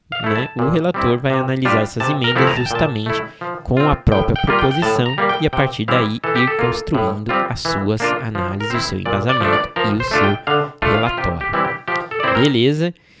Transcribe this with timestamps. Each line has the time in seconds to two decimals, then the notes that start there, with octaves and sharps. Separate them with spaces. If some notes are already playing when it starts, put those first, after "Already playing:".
0.12 F5
0.24 A3 E4
0.36 A5
0.59 A#2
0.94 G3 C4 E4
1.30 C3
1.65 G3 D4 F4
2.00 C3 A5
2.24 A#4
2.36 F3 A3 C4 E4
2.47 A#5
2.57 A5
2.66 G5
2.71 A#2 A5
3.06 A3 E4
3.41 F3
3.77 C4 F4
4.12 A2 G5
4.36 G5
4.47 G3 A#3 F4
4.59 G5
4.71 G5
4.82 A2 A5
5.06 A#5
5.18 G3 A#3
5.29 G5
5.53 C3 G5
5.88 E3 G3 C4 E4 F5
6.24 E3 A4
6.36 G4
6.47 A4
6.59 A#3 F4
6.95 A2
7.29 G3 C4 F4
7.65 E3
8.00 A#3 D4 F4
8.35 F3
8.60 A#4
8.70 C4 E4 C5
9.06 A#2 D5
9.29 D5
9.41 F3 A3 D4
9.53 D5
9.76 F3 A#4
10.00 C5
10.11 A3 D4 F4
10.24 G5
10.47 D3 F5
10.82 A3 D4 F4
10.94 F5
11.07 F4
11.17 C3 G4
11.41 G4
11.53 E3 G3 C4 E4
11.65 G4
11.88 F3 G4
12.11 A4
12.20 D5
12.23 C4 E4 C5
12.35 A#4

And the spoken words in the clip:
né, o relator vai analisar essas emendas justamente com a própria proposição e a partir daí ir construindo as suas análises, o seu embasamento e o seu relatório. Beleza?